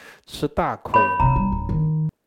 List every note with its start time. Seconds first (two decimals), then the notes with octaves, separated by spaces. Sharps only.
0.94 C#5 B5
1.20 C3 C4 A#5
1.36 G3
1.52 D1
1.69 D#3